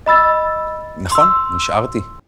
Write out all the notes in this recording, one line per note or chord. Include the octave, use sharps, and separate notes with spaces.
D#5 B5 E6 A6
C6 E6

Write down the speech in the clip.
נכון, נשארתי